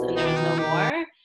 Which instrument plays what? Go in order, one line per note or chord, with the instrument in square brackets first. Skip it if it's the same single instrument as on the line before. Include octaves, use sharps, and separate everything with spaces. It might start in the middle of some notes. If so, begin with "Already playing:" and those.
Already playing: [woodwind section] C2 B2
[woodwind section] D#3 [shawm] D#4
[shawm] D4
D#4
[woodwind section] D#3 [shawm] G4